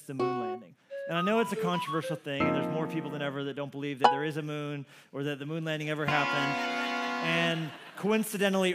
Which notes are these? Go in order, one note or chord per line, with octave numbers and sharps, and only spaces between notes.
F#4
C#5
D#6
B5
A4
B5
C#6
C5
F3 A#3 C4 D#4 E6 C7
B4 G#5 B5
B3 C#4 F4 F5 B5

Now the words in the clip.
the moon landing. And I know it's a controversial thing, and there's more people than ever that don't believe that there is a moon or that the moon landing ever happened. and coincidentally